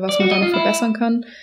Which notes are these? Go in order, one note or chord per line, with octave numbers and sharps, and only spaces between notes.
D5
F#4
D#5
F4
E4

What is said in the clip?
was man da noch verbessern kann.